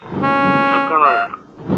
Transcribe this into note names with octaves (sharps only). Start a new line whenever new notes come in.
C#4
F5